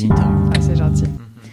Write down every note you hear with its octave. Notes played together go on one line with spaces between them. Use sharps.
D2 G2 C#3 G3